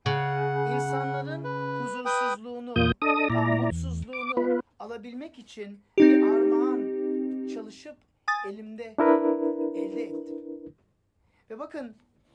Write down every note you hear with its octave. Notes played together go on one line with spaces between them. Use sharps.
C#3 F#5
B4
B4 G5 D#6
E2 A#2 A#3 F4 D#6 G6
D4 A4 D#5 D#6
A#2 E4 D5 A#5
E2
D6
B3 F4 B4
C4 D#4 G4
G#5 D#6 A6
D4 E4 A#4 B4